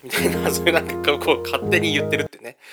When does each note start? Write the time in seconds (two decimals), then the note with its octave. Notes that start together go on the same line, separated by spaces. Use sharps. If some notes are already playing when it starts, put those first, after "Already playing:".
0.15 F2 F3 G#3 G#4
0.33 F4 A#4
0.51 G#4
0.88 F4
1.25 F4 A#4
1.62 G#2 D#3 G#3
1.98 A#4 D#5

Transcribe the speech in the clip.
みたいな それなんかこう勝手に言ってるってね。